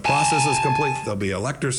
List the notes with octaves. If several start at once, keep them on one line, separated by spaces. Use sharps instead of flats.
G#5 A5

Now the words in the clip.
process is complete, there'll be electors